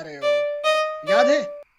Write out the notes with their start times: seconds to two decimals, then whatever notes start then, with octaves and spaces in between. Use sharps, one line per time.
0.22 D5
0.64 D#5
1.07 D5